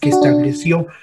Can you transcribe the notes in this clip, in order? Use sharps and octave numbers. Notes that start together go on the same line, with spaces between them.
D4
F#4
D4